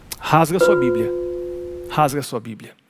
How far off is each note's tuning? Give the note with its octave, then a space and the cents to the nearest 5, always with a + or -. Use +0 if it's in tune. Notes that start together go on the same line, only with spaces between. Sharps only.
F4 +25 B4 +45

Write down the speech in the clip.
rasga sua Bíblia. Rasga sua Bíblia.